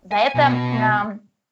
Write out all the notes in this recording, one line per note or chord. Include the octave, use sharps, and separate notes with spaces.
G#5
B2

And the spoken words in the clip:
За это